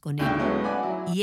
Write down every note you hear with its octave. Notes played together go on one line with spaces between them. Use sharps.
D2 A2 C#3 G5
F#3 G#3 A3 B3 C#4
F#4 D5 G#5 B5
F#3 E4